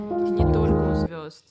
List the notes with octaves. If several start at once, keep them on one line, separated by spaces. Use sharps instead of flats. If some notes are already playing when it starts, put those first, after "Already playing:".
Already playing: G#3
F4
D#2
G#3